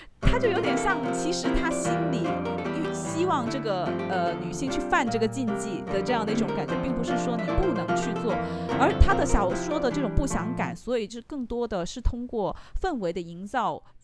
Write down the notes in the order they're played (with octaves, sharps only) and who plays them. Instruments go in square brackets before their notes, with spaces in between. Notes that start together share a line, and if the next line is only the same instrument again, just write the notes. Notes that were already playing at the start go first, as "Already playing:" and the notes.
[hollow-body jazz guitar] A2 G3 C4
F4
F4
C3 E3 A#3 E4 G4
A4
A#4
C3 F3 C4
C3 F3 C4 E4 A#4
C5
D5
E2 E3 G3 A#3 F4
F2 C3 G3 D4 F4 C5
A#4
A4
E2 E3 G3 G4
G4
A2 E3 G3
D3 A3 E4
G2 F3 A3 C4 F4
G4
A4
E2 D3 F3 A4
C3 G3 D4 F4
A#2 G3 A#3
C3 G3 A#3
F2 D3 G3 A#4
A#4
D3 G3 C4 E4 A4
A#4
E2 D3 F3 C4 C5
C3 F3 A#3 D4 F4
E5
A#2 F3 A#3 E4 D5
C5
C5
C3 F3 A#3 F4
G4
A4
F2 E3 A#3
G2 D3 F3 C4 E4 A#4
A4
A#2 F3 C4 A#4
A#4
C3 F3 C4 E4
D5
E3 G3 D4
A#2 F3 A3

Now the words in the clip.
他就有点像，其实他心里预希望这个呃女性去犯这个禁忌的这样的一种感觉，并不是说你不能去做，而他的小说的这种不祥感，所以就更多的是通过氛围的营造